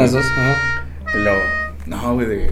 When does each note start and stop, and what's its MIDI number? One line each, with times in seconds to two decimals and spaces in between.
0.16 0.78 70
1.08 1.65 75